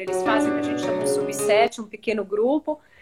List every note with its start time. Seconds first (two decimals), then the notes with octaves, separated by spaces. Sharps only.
0.07 F#3 F#4
0.26 C#4 D4
0.45 B2 D4
0.63 B2
0.83 F#3
1.01 C#3
1.20 G#3
1.39 G#3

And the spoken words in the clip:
Eles fazem o que a gente chama um subset, um pequeno grupo,